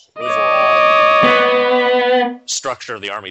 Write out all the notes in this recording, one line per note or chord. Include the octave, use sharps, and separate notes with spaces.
C#5 D#5 D6
B3